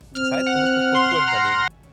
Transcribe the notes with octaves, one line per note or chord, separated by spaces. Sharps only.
C4 F6
F#5
C6
C6
A#5